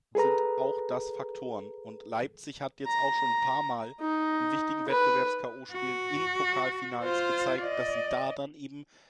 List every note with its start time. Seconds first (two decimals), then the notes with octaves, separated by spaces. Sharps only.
0.15 G#4 A4 B4 A#5
2.87 A#5
4.00 D#4
4.88 B4
5.73 F#4
7.01 F4 C5
7.62 D5 D#5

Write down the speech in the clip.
sind auch das Faktoren und Leipzig hat jetzt auch schon ein paar Mal in wichtigen Wettbewerbs-K.O.-Spielen in Pokalfinals gezeigt, dass sie da dann eben